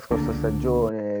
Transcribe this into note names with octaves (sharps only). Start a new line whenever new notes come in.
C#2 D3 A#3 D4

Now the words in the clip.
scorsa stagione,